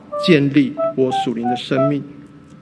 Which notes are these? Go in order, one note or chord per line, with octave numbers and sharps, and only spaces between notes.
D5
E5
G5
F#5
E5